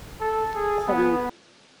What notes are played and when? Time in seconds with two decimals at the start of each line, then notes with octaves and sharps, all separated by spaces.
0.21 A4
0.55 G#4
0.88 B3